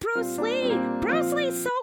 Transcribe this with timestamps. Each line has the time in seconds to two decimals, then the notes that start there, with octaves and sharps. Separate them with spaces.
0.15 A#2 G3 C4 F4
0.38 A#3 D4
0.62 A#2 G3 C4
0.70 A#3
0.76 C4
1.09 A#2 F3 C4 F4